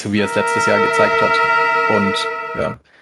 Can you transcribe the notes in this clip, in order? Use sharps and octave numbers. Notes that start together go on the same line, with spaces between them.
A#4 E5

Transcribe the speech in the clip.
so wie er es letztes Jahr gezeigt hat. Und ja,